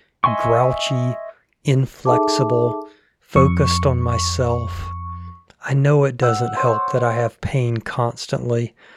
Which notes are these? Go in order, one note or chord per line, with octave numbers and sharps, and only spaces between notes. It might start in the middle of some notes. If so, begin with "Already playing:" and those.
D#5 E5 G#5 C6 C#6
D#4 G#4 A4 E5 A5 D6
F2 C#6
F#5 E6
C5 C#5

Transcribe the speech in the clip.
grouchy, inflexible, focused on myself. I know it doesn't help that I have pain constantly.